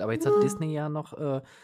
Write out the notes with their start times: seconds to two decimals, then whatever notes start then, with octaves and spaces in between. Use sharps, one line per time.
0.14 D#4
0.20 E4
0.25 G#4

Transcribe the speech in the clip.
Aber jetzt hat mhm. Disney ja noch äh,